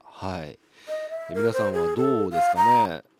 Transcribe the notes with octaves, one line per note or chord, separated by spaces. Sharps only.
D#5
E5
A#4
C5
G#4
A4
F5
A#5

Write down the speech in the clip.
はい。皆さんはどうですかね？